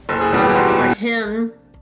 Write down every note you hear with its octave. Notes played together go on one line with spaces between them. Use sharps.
F#1 A4
G#4
E2 B2 G3 B3
G4
F#1 F#4
B2